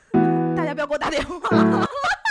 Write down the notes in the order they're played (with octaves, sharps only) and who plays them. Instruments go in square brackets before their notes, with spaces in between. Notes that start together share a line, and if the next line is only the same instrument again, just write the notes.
[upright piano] E3 B3 F#4
A2 F#3 A3 E4